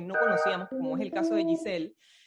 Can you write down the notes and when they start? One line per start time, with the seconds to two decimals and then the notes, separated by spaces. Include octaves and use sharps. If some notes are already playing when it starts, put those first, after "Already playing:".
0.14 A#4 D#5 F#5 G5
0.71 C4
1.12 E4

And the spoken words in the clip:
no conocíamos, como es el caso de Giselle,